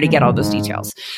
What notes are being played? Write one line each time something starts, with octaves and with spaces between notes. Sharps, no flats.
E3
A3
C#3
F#3
G#2